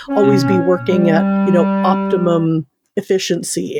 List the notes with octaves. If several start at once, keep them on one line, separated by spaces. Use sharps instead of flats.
C#4
G3